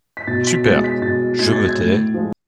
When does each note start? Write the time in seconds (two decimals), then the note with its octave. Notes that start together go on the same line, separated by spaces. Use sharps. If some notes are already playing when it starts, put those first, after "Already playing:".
0.17 B6
0.27 B2 A6
0.47 B6
0.65 G#3 A6
0.84 B6
1.02 B2 A6
1.39 G#3 G#6
1.52 A6
1.65 G#6
1.77 A2
2.14 F3 G#3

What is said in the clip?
Super. Je me tais